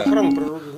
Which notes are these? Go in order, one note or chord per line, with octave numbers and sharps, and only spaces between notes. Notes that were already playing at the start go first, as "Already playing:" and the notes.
C#4
C#4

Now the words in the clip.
Охрана природы.